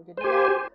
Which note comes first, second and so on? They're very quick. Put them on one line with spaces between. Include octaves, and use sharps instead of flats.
C5 G#5 G4